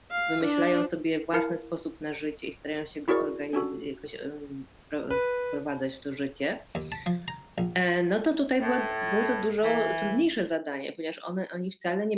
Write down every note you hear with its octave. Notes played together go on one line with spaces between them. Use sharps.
F5
D4
E4 A#4 F5 A5 F6 C#7
E4 F#4 G#4 A#4 D5 C#6
C#4 D4 F#4 A4
B4
D#2
A5
F3
A#5
A#1
A2
E3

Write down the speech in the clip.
wymyślają sobie własny sposób na życie i starają się go jakoś wprowadzać w to życie, e, no to tutaj było, było to dużo trudniejsze zadanie, ponieważ one, oni wcale nie